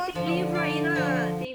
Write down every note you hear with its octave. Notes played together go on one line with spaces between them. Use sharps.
D3 F3
D5
F3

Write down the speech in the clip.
gosto... tem livro aí na. Tem